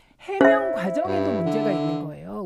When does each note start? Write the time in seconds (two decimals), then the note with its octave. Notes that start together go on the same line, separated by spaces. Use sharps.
0.41 C#4 E4 C5 E5
1.06 G2
1.46 D3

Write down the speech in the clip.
해명 과정에도 문제가 있는 거예요.